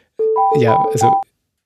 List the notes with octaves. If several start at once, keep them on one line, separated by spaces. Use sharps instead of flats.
A4
G5 B5
A4
G5 B5
A4
G5 B5